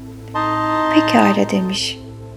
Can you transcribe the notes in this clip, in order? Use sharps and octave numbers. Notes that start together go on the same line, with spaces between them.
D#4 D#5 A5 C6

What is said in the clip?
Pekala demiş.